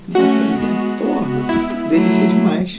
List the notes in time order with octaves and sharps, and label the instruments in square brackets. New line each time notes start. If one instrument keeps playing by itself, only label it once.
[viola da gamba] A3 C#4 [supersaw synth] F#4
[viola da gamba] G#3 B3
G#3 B3
[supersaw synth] E4
[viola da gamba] F#3 A3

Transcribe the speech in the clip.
O maior prazer. Porra, delícia demais.